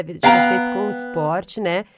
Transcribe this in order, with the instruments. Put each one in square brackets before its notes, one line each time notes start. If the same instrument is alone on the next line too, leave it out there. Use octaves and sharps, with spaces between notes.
[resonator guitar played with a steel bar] B3 F5 G5 A#5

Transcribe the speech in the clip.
vida de vocês com o esporte, né?